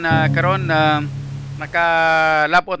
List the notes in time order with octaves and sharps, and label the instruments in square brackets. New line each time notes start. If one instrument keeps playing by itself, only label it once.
[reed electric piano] G#2 C#3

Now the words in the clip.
na karon uh, nakalabot